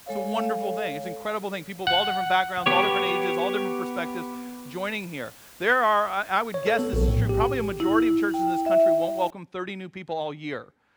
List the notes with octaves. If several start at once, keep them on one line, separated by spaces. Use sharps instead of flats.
G#3 A4 C#5 F5
F#5
B3 G4 C#5
C#5
A4
B3
A#1
A2
G4
E4
G5
E5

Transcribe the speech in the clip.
It's a wonderful thing. It's an incredible thing. People of all different backgrounds, all different ages, all different perspectives joining here. There are, I would guess this is true, probably a majority of churches in this country won't welcome 30 new people all year.